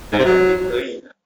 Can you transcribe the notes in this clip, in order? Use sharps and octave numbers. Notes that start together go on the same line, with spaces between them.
G#2
C3
F#3